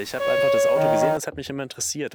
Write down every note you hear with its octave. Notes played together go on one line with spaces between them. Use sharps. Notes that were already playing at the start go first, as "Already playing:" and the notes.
C#5
D#3